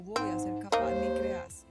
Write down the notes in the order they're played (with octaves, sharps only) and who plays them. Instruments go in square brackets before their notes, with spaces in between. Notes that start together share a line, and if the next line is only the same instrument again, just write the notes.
[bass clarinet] G#2 [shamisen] C4
[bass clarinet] D#2 [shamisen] A#3 D#4 [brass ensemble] C5